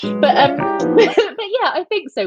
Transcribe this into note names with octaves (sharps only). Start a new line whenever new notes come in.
F#3 G#3 B4
F4 G#4 C#5 D5 E5 F5
E4 G4 G#4 G5 A#5 D6
F3 A#3 B3 D#4 E4